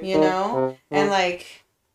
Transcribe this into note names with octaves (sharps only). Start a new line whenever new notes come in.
D#3
C3
D3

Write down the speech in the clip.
thing you know? And like